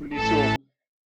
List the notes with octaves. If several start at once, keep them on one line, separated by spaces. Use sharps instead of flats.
A1 A2 E3 A4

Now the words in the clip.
Und ich so,